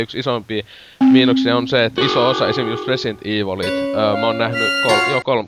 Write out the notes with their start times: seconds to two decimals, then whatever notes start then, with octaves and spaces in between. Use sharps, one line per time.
1.01 C4
1.98 F#4 G#4
3.63 C#4 B4 C#5
4.12 F5
4.55 F6 B6
4.89 F4 F#4 C#5 C7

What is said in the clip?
yksi isompia miinuksia on se, että iso osa, esimerkiksi just Resident Evilit, öö, mä oon nähnyt, kol, joo kolme,